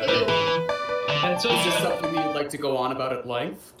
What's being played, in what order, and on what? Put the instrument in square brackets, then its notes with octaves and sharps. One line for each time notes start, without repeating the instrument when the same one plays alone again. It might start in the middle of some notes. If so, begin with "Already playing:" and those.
Already playing: [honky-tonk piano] E5
[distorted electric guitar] G3 [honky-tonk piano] B4
[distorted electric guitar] E3 [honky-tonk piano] B4
[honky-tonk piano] B4
D5
B4
[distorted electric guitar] D3 [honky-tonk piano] D5
[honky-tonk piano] G5
A5
[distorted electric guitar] E3 [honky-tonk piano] G5
[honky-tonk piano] D5
D5
B4
D5
D5
G5